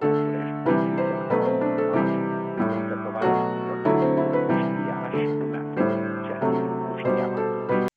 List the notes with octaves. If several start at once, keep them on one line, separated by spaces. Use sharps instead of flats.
D3 A3 A4
C3 E3 G3 B4
C5
B2 F#3 A3 B4
C4
D4
A4
C3 E3 G3 G4
A2 G3
B2 F#3 A3 F#4
D3 F#3 A3 E4
C4
E4
B4
C3 E3 G3
D3 A3
A2 G3 C5
C3 F#3 A3
B2 G3 C5
A4
B2 G3 B4